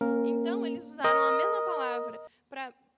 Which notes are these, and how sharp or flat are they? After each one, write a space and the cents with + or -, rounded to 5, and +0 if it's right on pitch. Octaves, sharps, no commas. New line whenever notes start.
A#3 +5 C#4 -25 A#4 +0
A#4 +10 D#5 +0